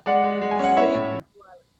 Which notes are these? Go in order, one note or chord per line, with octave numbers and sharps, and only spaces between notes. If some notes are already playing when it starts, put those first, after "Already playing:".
G#3 D5 F#5
G#3
G#3
G#5
C#4 F#5
E4 C#5 E5
A2